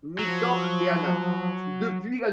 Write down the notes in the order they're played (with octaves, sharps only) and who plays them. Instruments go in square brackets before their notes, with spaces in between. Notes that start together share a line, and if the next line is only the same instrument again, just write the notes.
[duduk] F3 [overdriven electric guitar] F#3